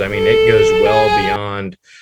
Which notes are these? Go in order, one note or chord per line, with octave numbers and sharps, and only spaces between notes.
A4
G#4